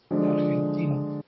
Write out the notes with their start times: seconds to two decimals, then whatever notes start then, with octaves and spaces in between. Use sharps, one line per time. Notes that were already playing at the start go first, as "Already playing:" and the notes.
0.11 D3 F3 G#3 D4